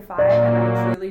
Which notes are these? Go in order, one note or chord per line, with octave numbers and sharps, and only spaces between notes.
A#2 F#3 A#3 D5